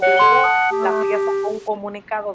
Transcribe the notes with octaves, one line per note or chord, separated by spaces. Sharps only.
G4 C#5 F#5
A4 C6 G7
A5 D#6
G4